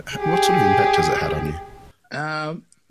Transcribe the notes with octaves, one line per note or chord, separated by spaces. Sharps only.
G4 G#4